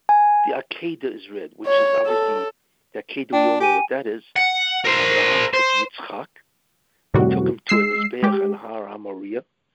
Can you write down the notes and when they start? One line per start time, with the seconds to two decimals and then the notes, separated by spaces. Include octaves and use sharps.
0.09 G#5
1.67 C#5
2.06 A4
3.33 D4 G5
3.60 G4 G5 G#5 D#7
4.36 F#5
4.85 A#4 C5
5.53 C5
7.14 F#2 A2 C3 D#3 G3 F#4
7.69 G#3 E6 C7
8.23 G#3 G4